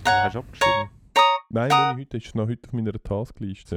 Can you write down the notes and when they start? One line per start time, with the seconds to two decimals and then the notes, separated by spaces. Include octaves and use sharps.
0.05 C#5 F#5 A#5
0.61 C#5 A#5 C#6
1.16 C#5 A#5 D#6
1.70 A#4 F#5 A#5 D#6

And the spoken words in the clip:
Hast hast du abgestimmt? Nein, Moni, heute ist noch heute auf meiner Taskliste.